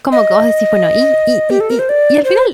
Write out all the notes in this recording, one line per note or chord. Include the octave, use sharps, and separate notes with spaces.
D#5
G4
A4
A#4
C5
D5
C5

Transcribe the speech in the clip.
como que vos decís, bueno, y, y, y, y, y al final